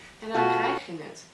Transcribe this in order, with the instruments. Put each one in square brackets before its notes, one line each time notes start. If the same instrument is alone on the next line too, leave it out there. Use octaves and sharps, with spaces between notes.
[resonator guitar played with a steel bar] B2 A3 F4 A4 [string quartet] F#4